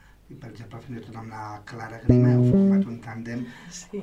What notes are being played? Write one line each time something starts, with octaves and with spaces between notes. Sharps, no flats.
B2
G3